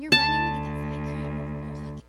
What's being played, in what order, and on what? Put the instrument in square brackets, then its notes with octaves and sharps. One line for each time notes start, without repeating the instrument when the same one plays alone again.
[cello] D2 [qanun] A5